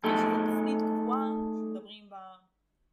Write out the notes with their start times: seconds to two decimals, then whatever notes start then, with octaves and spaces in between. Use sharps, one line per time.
0.04 A3 D#4 G#4 A4